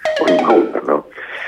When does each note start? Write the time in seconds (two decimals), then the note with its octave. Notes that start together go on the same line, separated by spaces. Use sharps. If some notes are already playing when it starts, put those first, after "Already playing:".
0.05 D#5
0.16 C#5
0.28 D#5
0.39 F#5
0.50 A4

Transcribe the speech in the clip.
o ninguno, ¿no?